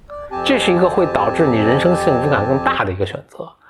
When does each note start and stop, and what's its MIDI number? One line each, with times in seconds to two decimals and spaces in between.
0.10 0.26 74
0.31 2.74 41
0.31 2.74 60
0.31 2.74 67
0.31 2.74 80
0.31 2.74 81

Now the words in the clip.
这是一个会导致你人生幸福感更大的一个选择。